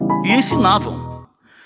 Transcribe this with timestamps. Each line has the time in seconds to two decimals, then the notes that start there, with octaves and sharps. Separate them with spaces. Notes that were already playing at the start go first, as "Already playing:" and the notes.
Already playing: C#3 E3 G3 B3 D#4
0.09 G#5 B5
0.29 G5 A#5
0.50 E2 B2 G#3 B3 D#4 A#5 C#6